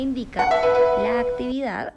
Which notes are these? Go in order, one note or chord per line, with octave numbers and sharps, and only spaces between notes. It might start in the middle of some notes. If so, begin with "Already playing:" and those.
F#5
E5
B4
B4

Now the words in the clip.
indica la actividad